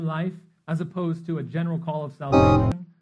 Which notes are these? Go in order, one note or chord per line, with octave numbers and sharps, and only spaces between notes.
F1 A2 C4 C#4 D#4 G4 D#6